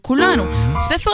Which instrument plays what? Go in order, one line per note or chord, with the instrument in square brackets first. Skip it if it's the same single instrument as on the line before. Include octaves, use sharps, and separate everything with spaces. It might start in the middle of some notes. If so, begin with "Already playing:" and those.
[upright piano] D#2 D#3 A#4 [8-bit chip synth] F#4
[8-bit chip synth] D2
[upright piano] F5 B5 D6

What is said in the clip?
כולנו. Mm-hmm. ספר